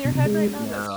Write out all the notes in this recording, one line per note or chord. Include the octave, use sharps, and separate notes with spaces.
B2
C3
G#3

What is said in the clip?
your head right now. No,